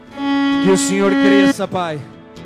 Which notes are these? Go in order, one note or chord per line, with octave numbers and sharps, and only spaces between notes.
C#4
C#4